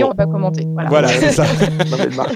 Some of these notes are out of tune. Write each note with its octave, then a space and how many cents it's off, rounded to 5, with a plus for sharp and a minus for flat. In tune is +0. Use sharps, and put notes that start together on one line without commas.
D#3 +45
D#3 +10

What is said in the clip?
Bon. on va pas commenter. Voilà. Voilà, c'est ça. Non, mais le, mar-